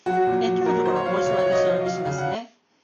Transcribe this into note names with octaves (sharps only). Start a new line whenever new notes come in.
F#3 F#4
A#2
F#3
F#3 A#4
F#3 C5
C#5
F#3 F5
F5
C3 C#5
C#5
F#3
D#5
F#3 F5
F#3 F5
C#3 F5
F#5